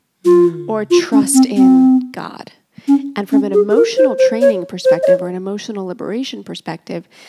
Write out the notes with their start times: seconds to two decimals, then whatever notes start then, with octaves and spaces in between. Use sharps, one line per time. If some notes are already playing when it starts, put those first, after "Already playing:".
0.25 F4
0.91 F4
1.13 C#4
1.34 C4
1.57 C4
2.88 C#4
3.32 C#4
3.54 G#4
3.70 G#4
3.76 A#4
3.97 C5
4.19 C5
4.41 C#5
4.85 C5
5.03 D#5
5.06 C#5